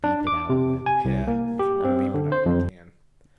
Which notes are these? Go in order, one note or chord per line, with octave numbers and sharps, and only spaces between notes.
D4
D6
C3
G#5
C2
A#3
G4
C4
D3
C5
F2